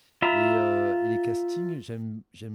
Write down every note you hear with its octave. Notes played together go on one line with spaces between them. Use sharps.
F4 E5 A#5 B5